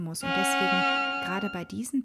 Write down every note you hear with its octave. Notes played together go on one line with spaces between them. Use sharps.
C#4 F#5 F6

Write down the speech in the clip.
muss. Und deswegen gerade bei diesen